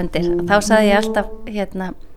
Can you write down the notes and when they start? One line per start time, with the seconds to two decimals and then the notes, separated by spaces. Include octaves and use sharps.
0.15 F3
0.65 G#3
0.80 G#3
0.89 A3